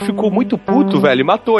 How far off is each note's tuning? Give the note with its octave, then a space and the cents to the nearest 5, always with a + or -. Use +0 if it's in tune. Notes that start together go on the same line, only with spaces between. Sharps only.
G3 +35
G3 -15